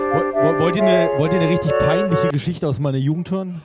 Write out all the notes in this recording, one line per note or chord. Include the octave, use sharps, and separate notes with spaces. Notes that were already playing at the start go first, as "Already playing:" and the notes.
Already playing: D4 G4 C5
F5
D4 G4 C5 E5
F4 G#4 C#5 E5
F4 G#4 C#5
F#4 A4 C#5 D5
F#4 A4 C#5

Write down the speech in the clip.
Woll, woll- wollt, ihr eine, wollt ihr eine richtig peinliche Geschichte aus meiner Jugend hören?